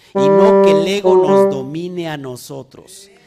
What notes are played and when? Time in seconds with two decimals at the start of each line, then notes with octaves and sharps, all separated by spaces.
0.16 G3
1.04 F#3
1.27 G3